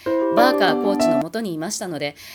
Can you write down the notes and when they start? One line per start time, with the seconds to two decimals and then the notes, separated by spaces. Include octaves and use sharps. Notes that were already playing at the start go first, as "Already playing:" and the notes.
0.06 E4 C5
0.22 G4
0.37 D4 D5
0.53 G4
0.68 B3
0.85 D4
1.00 B3 E5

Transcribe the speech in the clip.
バーカーコーチのもとにいましたので